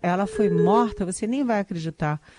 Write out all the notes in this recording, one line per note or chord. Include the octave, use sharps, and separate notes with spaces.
A4
G#4
A4
G#4